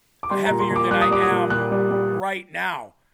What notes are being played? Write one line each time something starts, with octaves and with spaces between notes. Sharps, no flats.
D6
G3 C6
A#2 A#5
C6
A#2
D6
G3 F#6
D#6
G3 D6
D#6
A#2
A#2 F#6
G3
G3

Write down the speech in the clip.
heavier than I am right now.